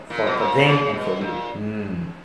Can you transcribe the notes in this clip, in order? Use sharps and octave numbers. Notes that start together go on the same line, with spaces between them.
A#2
B2
A#2
C#3
B2
A#2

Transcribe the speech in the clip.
for, for them and for you. Hmm.